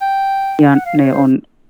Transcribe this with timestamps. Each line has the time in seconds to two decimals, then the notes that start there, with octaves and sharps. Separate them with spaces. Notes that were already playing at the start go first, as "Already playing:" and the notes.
Already playing: G5
0.73 F#5
0.85 F5
0.98 C#5
1.11 C5